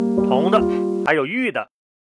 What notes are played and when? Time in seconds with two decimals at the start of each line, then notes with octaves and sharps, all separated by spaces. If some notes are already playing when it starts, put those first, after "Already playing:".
Already playing: G3 A#3
0.18 G3
0.58 F4